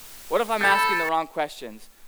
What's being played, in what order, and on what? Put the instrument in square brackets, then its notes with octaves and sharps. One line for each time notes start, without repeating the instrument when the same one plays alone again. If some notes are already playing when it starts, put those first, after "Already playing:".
[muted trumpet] A4 [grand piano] B5 G6